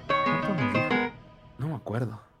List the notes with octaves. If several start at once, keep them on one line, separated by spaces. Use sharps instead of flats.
D#3 C#5
G#3 B3
D#3
G#3 B3
D#3 C5
G#3 B3 A#4